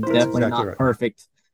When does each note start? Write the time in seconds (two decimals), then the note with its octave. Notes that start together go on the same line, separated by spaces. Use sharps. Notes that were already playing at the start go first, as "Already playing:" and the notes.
0.03 C5
0.07 E4
0.10 A#4